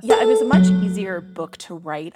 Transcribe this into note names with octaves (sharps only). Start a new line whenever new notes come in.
A4
F#3